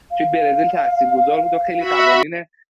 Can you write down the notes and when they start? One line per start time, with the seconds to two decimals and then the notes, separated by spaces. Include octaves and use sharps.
0.11 F5
1.79 F#4 E5 B5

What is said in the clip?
توی برزیل تاثیرگذار بود و خیلی قوانین